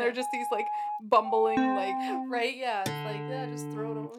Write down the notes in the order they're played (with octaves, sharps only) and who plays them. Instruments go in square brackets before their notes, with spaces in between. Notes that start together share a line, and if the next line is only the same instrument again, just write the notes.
[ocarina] G#5
G5
[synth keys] C4
[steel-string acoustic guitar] D3